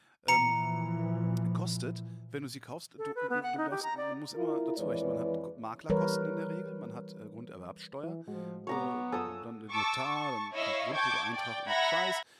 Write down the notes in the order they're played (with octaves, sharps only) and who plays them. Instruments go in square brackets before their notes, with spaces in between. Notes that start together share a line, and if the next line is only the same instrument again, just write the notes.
[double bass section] A#2 E3 F3 [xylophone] A#5 C#7
[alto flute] A4
B4
B3
F#5
D#4
G4
A#5
D5
[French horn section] E4 F4 A#4
F2 E3 G#3 B4 C#5 D5
[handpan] E3 G3 A#4 B4 C#5
[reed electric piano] E3
[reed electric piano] A2 G#3 F#4 [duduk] F3
[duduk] B3 [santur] C#5 A#5 D6
[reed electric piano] F#2 F4 G#5 [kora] A4 [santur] D#6 E6
[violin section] A5 C#6 D6 E6
A5 C#6
E4 C#5 D#5 F5 C#6 E6
G5 A5 C#6 D6 G6 G#6
D5 G5
E5 F#5 A#5 B5 G#6 A#6